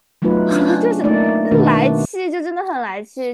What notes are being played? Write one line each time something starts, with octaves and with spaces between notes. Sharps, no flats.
F#3 A3 B3 D#4 F4 B4
C#4 D4
A3 A#3 D#4 D5
B2 D#3 A3 D4 F#4 B4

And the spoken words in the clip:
就是就是来气，就真的很来气。